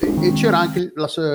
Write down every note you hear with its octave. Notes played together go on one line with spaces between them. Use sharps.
D#3 G#3 C4 D4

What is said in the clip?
e c'era anche la-